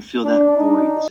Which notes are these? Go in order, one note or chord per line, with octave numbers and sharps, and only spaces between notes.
D4
D#4